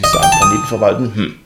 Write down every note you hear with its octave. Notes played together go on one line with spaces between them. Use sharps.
D#5
D6
G5
A5
D#6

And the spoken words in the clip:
ich sagen. Planeten verwalten, hm.